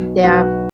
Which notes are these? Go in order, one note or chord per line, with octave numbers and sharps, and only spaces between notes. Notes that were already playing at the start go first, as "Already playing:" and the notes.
Already playing: B1 B2
B1 B2 F#4 B4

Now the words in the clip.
der